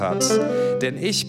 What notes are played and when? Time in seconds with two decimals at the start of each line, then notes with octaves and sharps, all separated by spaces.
0.10 G3
0.20 C4
0.29 A3
0.39 D4
0.49 B3